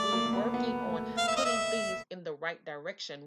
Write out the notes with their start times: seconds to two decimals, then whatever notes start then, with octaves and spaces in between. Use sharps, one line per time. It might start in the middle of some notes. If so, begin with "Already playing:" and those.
Already playing: A3 D5
0.12 A#3
0.26 A#3
0.33 B3
0.54 B3
0.86 A3
1.18 F5
1.28 E5
1.37 D#5
1.45 E5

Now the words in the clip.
We're working on putting things in the right direction.